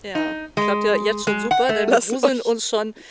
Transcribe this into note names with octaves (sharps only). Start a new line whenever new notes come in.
D#4
G#3
G#3
F#5
A3